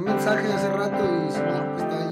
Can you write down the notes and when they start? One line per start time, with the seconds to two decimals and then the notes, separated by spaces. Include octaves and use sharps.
0.06 D3 G3 C4 G4
0.49 D3 G3 C4 G4
0.92 D3 G3 C4 G4
1.34 D3 G3 C4 G4
1.77 F3 A3 D#4 G4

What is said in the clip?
un mensaje hace rato y sí me Ajá. dijo que estaba ahí